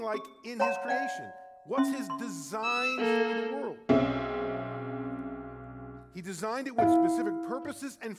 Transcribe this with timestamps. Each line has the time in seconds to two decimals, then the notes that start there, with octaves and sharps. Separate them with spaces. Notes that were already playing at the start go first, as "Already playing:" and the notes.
0.14 G4
0.60 C#5 F5 F#5 A#5 C6
0.88 D5 F5 F#5
1.78 C#4 E5 C6
2.10 C6
2.63 E6
2.98 A#3 A4
3.89 B1 C4 C#4 G#4 E5
6.78 E4 F5